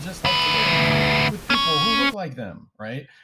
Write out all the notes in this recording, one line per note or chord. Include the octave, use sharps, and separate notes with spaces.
D2 B4
C#4 C#5